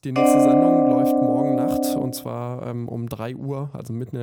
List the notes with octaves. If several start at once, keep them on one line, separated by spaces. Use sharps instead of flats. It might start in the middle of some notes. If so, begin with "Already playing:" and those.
C4 D4 C5 D5 D#5 F#5